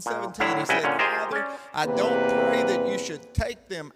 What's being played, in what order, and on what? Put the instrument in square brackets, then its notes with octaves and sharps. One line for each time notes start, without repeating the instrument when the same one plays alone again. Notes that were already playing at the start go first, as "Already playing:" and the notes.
[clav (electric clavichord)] A#2
A2 D3 F#3 E4 F5
C2 C#3 E4 F#4 G5 G#5
A#2 D3 C#4
F4 G4 G#4 A#4 C5 D#5
C#4 D5
[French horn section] E2 C3 A#3 C4 B4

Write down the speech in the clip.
17, He said, Father, I don't pray that you should take them